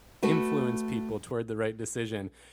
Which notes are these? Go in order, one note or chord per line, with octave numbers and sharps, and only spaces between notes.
A3 F#4 B4